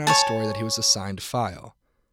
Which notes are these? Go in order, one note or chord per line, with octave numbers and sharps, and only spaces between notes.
C#5 G#5 A5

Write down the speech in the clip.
on a story that he was assigned to file.